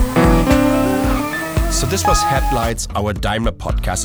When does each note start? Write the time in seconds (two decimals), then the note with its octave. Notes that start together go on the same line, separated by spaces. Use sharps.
0.16 B2 E3 F#3
0.47 C4 D4
1.33 A6
2.05 G#5 D#6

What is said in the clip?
So, this was Headlights, our Daimler podcast.